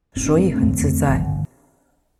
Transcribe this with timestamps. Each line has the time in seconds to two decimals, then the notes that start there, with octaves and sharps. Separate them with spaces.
0.16 G1 C4
0.26 D4
0.38 A3 C4
0.63 F2 D3 A3 C4
1.07 G1 D3 F3